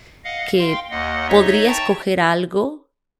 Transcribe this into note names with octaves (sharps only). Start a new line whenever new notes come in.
D#5 F5 F#5
F5 G5 C6
D#2 D#5 F#5
D#4 C#5 D#5 E5
G5 A5 A#5 C#6 A6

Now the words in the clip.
que podría escoger algo